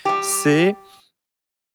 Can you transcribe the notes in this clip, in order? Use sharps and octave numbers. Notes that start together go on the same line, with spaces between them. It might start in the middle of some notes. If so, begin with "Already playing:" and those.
G3 G4